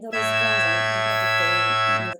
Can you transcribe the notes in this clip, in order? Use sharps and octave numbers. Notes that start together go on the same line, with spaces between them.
A2 E5 E6 G#6